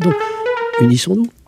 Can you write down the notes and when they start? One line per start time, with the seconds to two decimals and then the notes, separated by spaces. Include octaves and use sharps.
0.01 A4
0.11 G#4
0.20 A4
0.46 B4
0.57 A#4
0.73 A#4